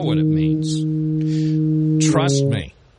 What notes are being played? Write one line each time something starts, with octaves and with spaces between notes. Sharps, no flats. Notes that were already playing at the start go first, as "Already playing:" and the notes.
Already playing: D#3
D#3
C#3